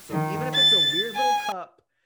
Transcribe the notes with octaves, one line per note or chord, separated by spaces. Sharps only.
D#3
A6
G#5